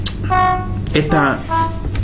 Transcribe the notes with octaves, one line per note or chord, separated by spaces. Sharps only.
F#4
G4
E4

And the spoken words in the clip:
это